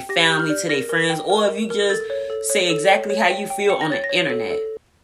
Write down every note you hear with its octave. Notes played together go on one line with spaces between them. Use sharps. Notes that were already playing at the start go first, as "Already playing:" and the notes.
Already playing: G5
G4 A#6
G4 G6
F6
D5
A#4 A#6
A#4
G5
A#4
A#4
A#4
A4 A6
C#5
A4
C#5
A4
C#5
C#5
G5
G5
G5 C#7
A#6
C#5 A6
A#6
C#5
A4
A4